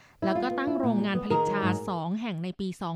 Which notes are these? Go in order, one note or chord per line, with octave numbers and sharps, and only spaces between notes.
E4
G3 F4
B3
E4
A#2
G3
B3
D#3 G#4 A#4
F#3
G#2